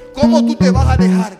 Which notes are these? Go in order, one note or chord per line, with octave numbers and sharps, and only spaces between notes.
A#3
F#3
D#1
F#3